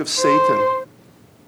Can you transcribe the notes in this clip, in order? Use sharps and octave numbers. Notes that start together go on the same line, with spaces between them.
C5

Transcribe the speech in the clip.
of Satan.